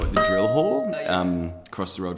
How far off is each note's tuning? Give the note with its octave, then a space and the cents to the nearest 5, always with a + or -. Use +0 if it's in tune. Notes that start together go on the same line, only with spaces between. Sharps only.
D#5 +20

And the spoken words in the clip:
at the Drill Hall, Oh, yeah. um, across the road